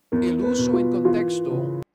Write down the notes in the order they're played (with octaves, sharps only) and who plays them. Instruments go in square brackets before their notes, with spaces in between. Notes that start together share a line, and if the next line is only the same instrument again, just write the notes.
[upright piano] E2 [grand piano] A#4
[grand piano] B4
[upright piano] B2
[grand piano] F4
[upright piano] E3 [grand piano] F4
[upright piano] C#3